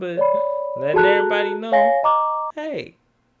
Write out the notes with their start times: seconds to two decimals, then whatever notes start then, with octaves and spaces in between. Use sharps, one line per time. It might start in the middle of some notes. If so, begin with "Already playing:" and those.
0.17 C#5 D5 B5
0.94 F#4 G#4 A4 A5 A#5 F#6
1.72 C#5 F5 G#5 A#6
2.03 D#5 A#5 D6